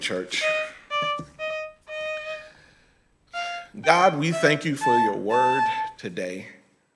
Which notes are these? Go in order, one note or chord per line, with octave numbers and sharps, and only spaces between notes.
D#5
D5
D#5
D#5
F5
G5
E5
A5
A5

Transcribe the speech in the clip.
church. God, we thank you for your word today.